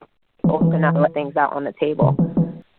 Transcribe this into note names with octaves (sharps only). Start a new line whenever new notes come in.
E3
E3
C#3
E3
E3